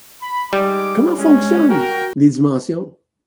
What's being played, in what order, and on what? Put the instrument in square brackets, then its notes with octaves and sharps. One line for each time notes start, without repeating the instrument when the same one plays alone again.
[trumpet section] B5
[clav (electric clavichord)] G3 [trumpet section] G#3 D#4 D6
[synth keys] G#3 [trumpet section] C#4
[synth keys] F#4 [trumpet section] A#4 G5